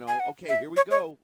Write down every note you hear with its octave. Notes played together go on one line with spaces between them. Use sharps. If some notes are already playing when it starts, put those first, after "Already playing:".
G#5
F#5
E5
C#5
C#5